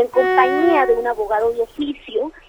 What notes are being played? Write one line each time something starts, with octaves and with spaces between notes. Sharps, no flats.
F#4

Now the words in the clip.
en compañía de un abogado de oficio,